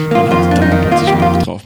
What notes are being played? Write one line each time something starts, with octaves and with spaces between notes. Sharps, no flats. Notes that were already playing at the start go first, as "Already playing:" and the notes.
Already playing: D#3
A#3 F4
F2 F4
D4
D#4
D#3
A#3 F4
G4
F2
F4